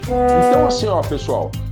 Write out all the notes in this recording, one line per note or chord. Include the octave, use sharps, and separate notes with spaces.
B3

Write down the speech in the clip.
Então, assim, ó, pessoal,